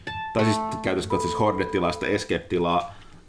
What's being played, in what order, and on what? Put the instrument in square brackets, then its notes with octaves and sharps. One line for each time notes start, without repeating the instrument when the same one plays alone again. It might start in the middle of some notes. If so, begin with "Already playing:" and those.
[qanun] A5
A3
[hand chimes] A4 B5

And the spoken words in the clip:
tai siis käytössä siis Horde-tilaa, sitä Escape-tilaa,